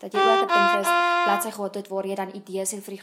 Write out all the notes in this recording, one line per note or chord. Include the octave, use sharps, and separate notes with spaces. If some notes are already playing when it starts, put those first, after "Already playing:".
G4
F4
F4